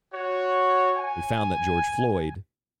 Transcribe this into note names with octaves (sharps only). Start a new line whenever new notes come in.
F#4 C#5
G#5